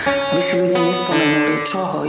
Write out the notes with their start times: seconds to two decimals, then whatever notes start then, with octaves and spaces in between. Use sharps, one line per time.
0.06 C#4
0.75 B3
1.11 D3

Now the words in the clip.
aby si ľudia nespomenuli, čoho